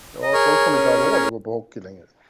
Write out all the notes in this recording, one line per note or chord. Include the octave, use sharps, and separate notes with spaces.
D#5
G#4 A#4 C#5
C#4
G#4